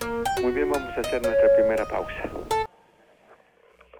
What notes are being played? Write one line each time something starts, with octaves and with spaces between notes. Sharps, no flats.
A#3
G5
F#4
F4
D#5
C#4
D#5
A4